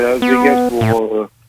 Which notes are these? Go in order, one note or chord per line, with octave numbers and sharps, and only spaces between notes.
B3
A2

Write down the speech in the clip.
Las Vegas pour